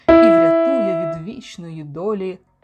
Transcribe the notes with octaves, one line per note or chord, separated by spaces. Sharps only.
E4